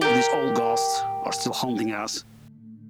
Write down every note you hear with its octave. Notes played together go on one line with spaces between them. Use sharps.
G4 A#4